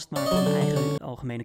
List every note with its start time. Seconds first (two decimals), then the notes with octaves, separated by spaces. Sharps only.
0.16 C#4 D5
0.26 D#5
0.31 F#3
0.37 D5
0.46 D3
0.61 D3
0.77 C#4